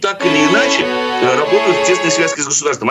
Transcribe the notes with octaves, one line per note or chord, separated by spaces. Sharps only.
C#4 E4 A4 C#5
B3 F#4 A4 C#5
A3 E4 G#4 C#5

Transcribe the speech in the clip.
так или иначе э, работают в тесной связке с государством.